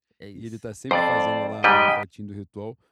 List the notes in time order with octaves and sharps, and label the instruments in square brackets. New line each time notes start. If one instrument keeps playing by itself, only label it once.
[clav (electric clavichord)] F2 [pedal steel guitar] C5 D5 A5
[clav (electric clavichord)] G#2 G3 G#3 [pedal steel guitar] D#5 G5 B5